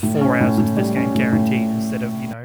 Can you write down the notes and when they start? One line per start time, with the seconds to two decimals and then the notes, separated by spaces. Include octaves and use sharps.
0.03 A2
0.21 C#4
0.40 A2
0.58 A2
0.77 G3
0.96 C#4
1.15 A2
1.32 A2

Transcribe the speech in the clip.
four hours into this game guaranteed instead of, you know,